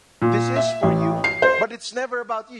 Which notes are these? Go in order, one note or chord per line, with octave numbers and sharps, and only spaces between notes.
A#2
E5
A1
C7
C5